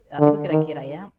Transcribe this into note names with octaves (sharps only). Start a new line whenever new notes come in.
D3
D#3